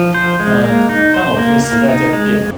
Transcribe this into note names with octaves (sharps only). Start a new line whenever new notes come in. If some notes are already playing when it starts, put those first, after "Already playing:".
Already playing: F3
C5
G#3
A#3
D#4
C5
A#3
A#3
D#4
G#3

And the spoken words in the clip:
嗯，但我觉得时代在变啊。